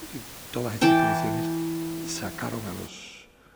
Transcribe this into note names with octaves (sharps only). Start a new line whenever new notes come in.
E3 G5 A5 D6